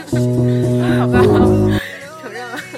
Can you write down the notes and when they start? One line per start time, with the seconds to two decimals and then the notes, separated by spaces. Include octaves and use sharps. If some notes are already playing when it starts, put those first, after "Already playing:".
0.12 B2
0.38 B2
0.63 B2
0.89 B2
1.14 G#1 F#4
1.22 G#4
1.29 D#4 F#4
1.40 G#1